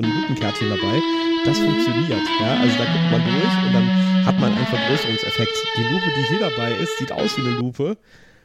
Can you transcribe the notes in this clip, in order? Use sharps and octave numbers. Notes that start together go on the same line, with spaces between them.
D#4
G#4
F#4
E4
D#4
E4
A3
B3
C#4
E3
E3
F#3
G#3
A3
C#4
G#4
A4
G#4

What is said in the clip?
ein Lupenkärtchen dabei. Das funktioniert. Ja, also da guckt man durch und dann hat man einen Vergrößerungseffekt. Die Lupe, die hier dabei ist, sieht aus wie eine Lupe,